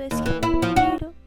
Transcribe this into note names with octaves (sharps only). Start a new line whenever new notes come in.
D#2
E3
E4
F3
F#4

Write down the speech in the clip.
de escribir un libro